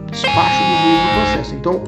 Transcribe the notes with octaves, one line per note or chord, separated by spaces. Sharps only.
C5 G#5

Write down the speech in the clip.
despacho do juiz no processo. Então,